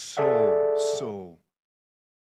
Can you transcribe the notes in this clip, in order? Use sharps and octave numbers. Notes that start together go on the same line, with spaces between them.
G#4 A4 D5 E5 F#5